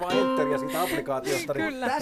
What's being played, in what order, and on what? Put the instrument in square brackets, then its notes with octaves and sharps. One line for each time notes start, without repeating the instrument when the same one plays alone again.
[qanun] C4 A#4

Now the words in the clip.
vaan enteriä siitä applikaatiosta, niin kyllä.